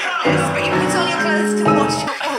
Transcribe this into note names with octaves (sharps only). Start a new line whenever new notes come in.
G#1 F#2 B3
B2 D3 F#3
G#3 G6
F1 D#4 G#5 A5 E6 D#7